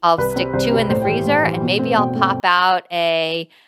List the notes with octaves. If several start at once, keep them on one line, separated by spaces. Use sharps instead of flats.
C2 B4
C3 G3 C4
C2 C5
C3 G3 C4
A2 C5
G5
E3 G3
A2
E3 G3
B2
A3 C4
B2 G5
A3 C4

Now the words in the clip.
I'll stick two in the freezer, and maybe I'll pop out a